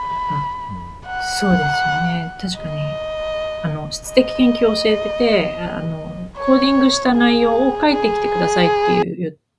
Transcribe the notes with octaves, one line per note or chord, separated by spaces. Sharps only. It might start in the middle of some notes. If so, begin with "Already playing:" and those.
Already playing: B5
F#5
D#5
D#5
C#5
G#4
G#4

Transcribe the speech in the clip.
うん、そうですよね。確かに。あの、質的研究を教えてて、あの、コーディングした内容を書いてきてくださいっていう言っ